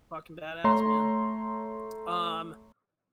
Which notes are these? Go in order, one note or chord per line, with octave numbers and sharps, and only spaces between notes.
A3 C#5 A#5 C6